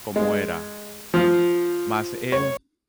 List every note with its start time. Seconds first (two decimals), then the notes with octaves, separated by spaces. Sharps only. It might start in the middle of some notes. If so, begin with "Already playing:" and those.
0.16 G#3
1.14 F3
2.32 C#5